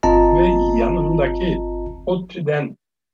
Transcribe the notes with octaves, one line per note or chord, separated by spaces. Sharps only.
G1 C4 F4 D#5 A5 A#5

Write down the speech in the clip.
ve yanımdaki ODTÜ'den